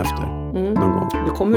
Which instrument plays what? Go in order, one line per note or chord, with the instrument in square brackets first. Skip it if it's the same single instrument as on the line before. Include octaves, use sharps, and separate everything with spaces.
[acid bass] D2 [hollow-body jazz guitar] D3 G#5 B5
[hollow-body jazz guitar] F#3 [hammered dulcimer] E4 C5 A5
[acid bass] D2 [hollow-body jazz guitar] D4 A4 [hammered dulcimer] C5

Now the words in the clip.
efter Mm. någon gång. Det kommer